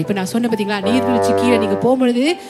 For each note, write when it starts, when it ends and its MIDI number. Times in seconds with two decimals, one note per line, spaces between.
0.84 1.92 43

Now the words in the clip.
இப்போ நான் சொன்ன பார்த்தீங்களா நீர்வீழ்ச்சி கீழே நீங்கள் போகும்பொழுது